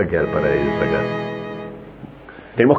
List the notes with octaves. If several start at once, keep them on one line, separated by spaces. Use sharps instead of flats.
B2 E3 G#3 G#4 B4 D#5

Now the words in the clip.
a quedar para ellos acá? Tenemos